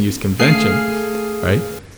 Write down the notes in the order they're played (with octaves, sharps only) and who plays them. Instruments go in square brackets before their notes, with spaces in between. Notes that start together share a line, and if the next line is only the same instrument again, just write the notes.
[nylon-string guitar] A3 [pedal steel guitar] G#4 F5 G#5 [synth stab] C7